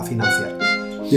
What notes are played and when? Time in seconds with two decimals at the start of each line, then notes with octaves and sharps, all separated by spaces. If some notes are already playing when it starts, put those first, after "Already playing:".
Already playing: F3
0.22 C4 F#5
0.61 G#3 F5
0.99 D#4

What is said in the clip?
a financiar. Y